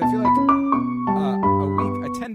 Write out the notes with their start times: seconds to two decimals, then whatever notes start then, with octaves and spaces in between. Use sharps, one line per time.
0.01 B2 A5
0.25 B5
0.37 C#4
0.49 D6
0.72 B2 C#6
1.07 G3 A5
1.43 G2 B5
1.78 B3 C#6